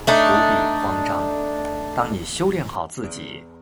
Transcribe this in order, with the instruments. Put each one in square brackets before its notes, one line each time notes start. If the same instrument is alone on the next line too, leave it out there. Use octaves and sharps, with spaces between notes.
[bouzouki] A3 D4 D#4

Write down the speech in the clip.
不必慌张。当你修炼好自己，